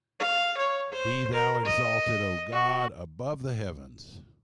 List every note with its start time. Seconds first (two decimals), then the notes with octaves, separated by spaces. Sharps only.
0.20 F5
0.57 C#5
0.92 C5
1.33 A#4
1.65 D#5
2.52 F#4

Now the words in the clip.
Be thou exalted, O God, above the heavens.